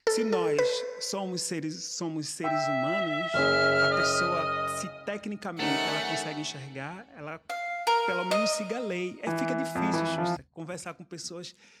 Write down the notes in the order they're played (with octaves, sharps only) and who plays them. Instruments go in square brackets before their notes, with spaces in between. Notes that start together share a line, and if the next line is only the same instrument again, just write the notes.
[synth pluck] A4
A4
B4
[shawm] E5 [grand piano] G5 E6
[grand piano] F#1 C#4 G#4 [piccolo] F6
[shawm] D#5
[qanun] D#3 G3 C#4 [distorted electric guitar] A3 [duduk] D#4 [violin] F#5
[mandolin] F5
A#4
D#5
[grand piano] E3
F2
E3
F3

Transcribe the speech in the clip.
Se nós somos seres, somos seres humanos, a pessoa, se tecnicamente ela consegue enxergar, ela pelo menos siga a lei. É, fica difícil, Xuxa, conversar com pessoas,